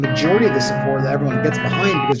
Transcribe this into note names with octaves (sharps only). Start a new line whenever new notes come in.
C#2 D#4
B3
B2
G#3
C#2
C#2
B1 A3
B3
B1
F#4
G#4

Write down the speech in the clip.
majority of the support that everyone gets behind because